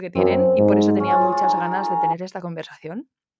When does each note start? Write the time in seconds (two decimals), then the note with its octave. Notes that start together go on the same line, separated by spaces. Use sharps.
0.15 F#2 C4
0.58 G#2
1.00 C#4
1.11 F4
1.21 G#4
1.32 F4
1.43 D#4
1.57 F4
1.72 G#4
1.85 A#4